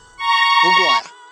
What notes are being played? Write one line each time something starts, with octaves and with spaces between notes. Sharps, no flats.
A#5 C#6